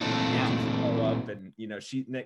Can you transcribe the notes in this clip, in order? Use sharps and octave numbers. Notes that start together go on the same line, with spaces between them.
A#2 E3 A3 C4 D4 D#4